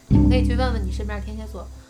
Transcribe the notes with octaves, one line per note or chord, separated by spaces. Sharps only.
C2 G#2 D4